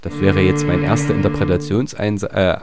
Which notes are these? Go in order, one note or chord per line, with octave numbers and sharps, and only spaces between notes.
D3 A#3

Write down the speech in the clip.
Das wäre jetzt mein erster Interpretationsansatz.